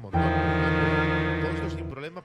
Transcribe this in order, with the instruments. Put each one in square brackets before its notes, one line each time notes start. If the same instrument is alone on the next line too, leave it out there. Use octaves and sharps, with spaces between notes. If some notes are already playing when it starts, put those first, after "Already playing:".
[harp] E2 G5 [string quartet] D3 D#3 F3